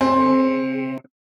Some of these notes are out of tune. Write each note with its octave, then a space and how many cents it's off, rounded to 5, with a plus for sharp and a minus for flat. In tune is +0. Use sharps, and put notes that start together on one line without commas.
C4 +10